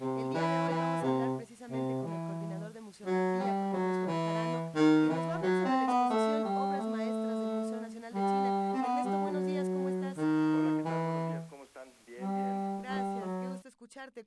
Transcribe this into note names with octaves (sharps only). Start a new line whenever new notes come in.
C3
E3
E3
C3
C3
E3
F#3
G3
F#3
E3
D#3
E3
F#3
C4
B3
A3
G3
A3
G3
C4
B3
G3
F#3
D#3
E3
G3
G3
F#3